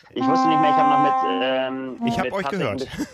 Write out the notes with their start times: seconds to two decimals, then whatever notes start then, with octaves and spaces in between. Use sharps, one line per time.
0.21 C4
2.01 A#3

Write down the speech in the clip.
Ich wusste nicht mehr, ich habe noch mit. Ähm, ich habe euch Patrick gehört.